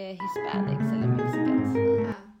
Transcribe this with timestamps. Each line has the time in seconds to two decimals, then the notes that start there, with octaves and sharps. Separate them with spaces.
0.20 B5
0.36 G#4
0.53 G3
0.67 C#3
0.80 A3
1.01 B2
1.19 G#4
1.33 D#4
1.46 C4
1.58 G#2
1.75 A#4
1.98 A3